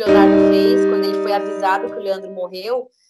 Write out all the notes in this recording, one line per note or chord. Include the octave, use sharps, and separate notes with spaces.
G3 D#4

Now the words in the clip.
Leonardo fez, quando ele foi avisado que o Leandro morreu,